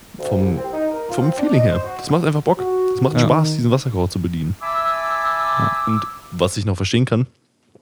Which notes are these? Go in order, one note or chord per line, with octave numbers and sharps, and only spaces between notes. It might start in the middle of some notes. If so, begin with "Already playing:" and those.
D2
C2
C4
D#4
A#4
F4
C4
D4
D#5
C5
F#4
F#4
D#3
E5 G#5 A5 B5 D6 E6